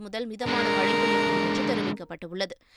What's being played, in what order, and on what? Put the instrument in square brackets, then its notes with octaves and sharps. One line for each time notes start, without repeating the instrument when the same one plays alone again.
[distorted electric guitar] D3 G#3 [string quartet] A#4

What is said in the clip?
முதல் மிதமான மழை பெய்யக்கூடும் என்று தெரிவிக்கப்பட்டுள்ளது.